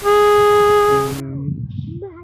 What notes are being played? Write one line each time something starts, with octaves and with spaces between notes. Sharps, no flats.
G#4